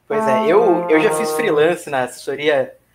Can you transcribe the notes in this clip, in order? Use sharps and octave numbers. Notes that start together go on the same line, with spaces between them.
A3
F3
D#3